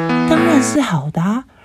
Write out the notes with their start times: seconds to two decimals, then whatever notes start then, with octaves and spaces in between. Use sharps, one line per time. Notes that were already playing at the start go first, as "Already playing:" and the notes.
Already playing: E3
0.09 B3
0.36 A2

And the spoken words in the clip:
：“当然是好的啊，